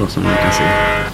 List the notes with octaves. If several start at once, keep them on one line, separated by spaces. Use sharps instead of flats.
G#2 B2 G#3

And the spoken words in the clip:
då, som ni kan se.